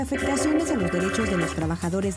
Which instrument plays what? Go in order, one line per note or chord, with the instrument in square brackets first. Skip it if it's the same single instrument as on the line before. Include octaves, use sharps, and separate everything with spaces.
[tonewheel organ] C#4 F#4 G4 C5 D5 E5